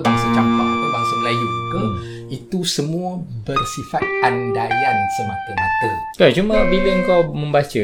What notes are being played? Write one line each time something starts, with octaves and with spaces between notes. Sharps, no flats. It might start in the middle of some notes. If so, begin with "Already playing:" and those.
A#2 D6
D#6
G4
G5
A5
B3 C5 C#5 C#7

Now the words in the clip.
bangsa Champa ke bangsa Melayu ke hmm. itu semua bersifat andaian semata-mata. Tak cuma bila kau membaca